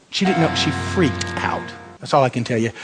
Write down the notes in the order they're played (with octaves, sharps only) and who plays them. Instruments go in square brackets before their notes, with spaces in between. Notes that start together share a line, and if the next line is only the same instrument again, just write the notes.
[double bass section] F#2 C3 [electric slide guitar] F3 G3 A#3 [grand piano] E4 F5 F#5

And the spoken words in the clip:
She didn't know. She freaked out. That's all I can tell you.